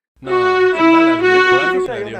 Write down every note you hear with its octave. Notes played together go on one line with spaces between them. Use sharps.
F#4
E4
F#4